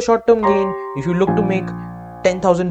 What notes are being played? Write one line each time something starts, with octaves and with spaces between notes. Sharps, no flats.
G4 C#5 A#5 C6
A#1 G#5